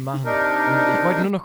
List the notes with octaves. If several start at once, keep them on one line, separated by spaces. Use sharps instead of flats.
C3 D4 D#4 A#4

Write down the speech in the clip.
machen. Und ich wollte nur noch